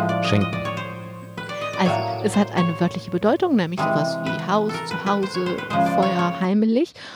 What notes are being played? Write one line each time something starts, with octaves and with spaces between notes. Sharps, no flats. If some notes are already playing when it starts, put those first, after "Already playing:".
Already playing: A2 F3 G#3
D5
D#5
D#5
D5
C#5
C5
B4
D5
D#5
D5
A2 F#3 A#3 C#5
C5
C#5
C3 E3 G#3
B4
A4 A#4
B4
B4
C5
C#5
C5
B4
C#3 F3 G#3 C5
D5
C#5
C#5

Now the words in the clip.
schenken. Also es hat eine wörtliche Bedeutung, nämlich sowas wie Haus, Zuhause, Feuer, heimelig.